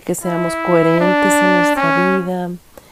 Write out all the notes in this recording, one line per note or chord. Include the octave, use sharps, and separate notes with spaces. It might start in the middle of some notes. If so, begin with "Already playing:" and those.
E4
D4
C#4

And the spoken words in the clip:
que seamos coherentes en nuestra vida,